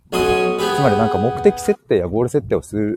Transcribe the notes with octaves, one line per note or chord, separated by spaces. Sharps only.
B1 C#4 F#4 G#5 C6 D#6
B3 G4 G#4 B4